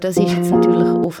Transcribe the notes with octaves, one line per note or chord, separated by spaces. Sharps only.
F3
A#3 F4 G#4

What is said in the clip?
das ist jetzt natürlich auf